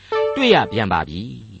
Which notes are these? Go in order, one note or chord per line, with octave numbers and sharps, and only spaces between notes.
A4 D5